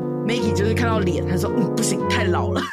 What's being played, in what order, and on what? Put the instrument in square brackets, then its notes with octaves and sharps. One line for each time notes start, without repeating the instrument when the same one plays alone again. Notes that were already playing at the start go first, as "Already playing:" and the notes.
Already playing: [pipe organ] D3 F3 B3
F#2 D3 F3 A#3 A#4
F2 D3 F3 A#3
D3 F3 G#3 B3 A#4
F#2 F3 G#3 B4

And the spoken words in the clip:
Maggie 就是看到脸，他说：“嗯，不行，太老了。